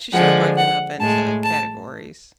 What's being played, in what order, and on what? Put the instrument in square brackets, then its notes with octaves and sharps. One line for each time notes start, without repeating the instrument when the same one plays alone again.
[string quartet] D3 F3 G#3 F#5
F#5
A2 G#3 A5
A5